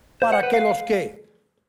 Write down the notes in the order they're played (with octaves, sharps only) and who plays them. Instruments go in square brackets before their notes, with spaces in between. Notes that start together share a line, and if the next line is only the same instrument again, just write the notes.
[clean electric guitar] C5
F#5
B4
F5